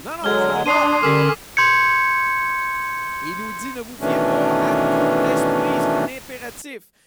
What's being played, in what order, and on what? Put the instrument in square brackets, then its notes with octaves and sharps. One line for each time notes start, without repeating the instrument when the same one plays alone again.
[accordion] D3 F#3 G#3 [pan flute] F6 [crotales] G#6 G7
[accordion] D4 [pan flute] C6 [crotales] D#6 C7 D#7
[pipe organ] D3 C#4 A#4 [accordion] G3 [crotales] D6 E6 B6
[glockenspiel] C6 G6 G#6 C#7
[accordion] B2 D#3 E3 A3 C#4 D4